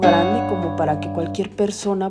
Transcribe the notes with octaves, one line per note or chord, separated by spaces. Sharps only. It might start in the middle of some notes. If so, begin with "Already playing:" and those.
G2 C#5 F#5